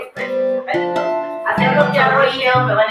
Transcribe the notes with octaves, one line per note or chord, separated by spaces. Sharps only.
G3 B3 C5
F3 D4
E5 A5 C6
E2 D3 F3 G3 E4 G#4 A5
F#2 G4 B4 D6
C3 D4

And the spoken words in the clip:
los precios. Hay de todos los precios. Yo que mucho ruido, me van